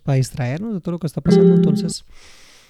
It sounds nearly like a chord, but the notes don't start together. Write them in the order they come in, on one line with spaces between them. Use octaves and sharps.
F3 G#3 G4